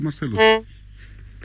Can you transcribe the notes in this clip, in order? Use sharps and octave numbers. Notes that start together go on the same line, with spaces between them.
A3